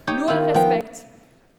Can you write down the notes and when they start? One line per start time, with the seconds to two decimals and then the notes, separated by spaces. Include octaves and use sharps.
0.07 D#4 G4 C#5
0.28 D#3 F4
0.54 F3 B3 G5